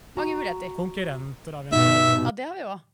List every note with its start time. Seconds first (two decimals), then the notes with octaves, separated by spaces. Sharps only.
0.17 F#4 A#5
1.72 G2 B2 D#4 E5